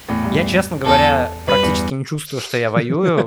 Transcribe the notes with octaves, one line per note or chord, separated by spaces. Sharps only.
E2 A2
G2
E2 A4
G2 B4
E2